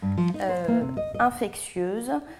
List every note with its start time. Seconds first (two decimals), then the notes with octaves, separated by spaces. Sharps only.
0.02 G2
0.17 F3
0.34 D#4
0.49 C5
0.68 A#3
0.81 C3
0.97 D#5
1.14 D#5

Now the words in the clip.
euh, infectieuse.